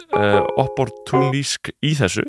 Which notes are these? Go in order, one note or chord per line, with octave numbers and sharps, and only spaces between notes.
G#4 G#5
F4 G#4 C5 G#5
C#4 F#4 G#4 C5 F#5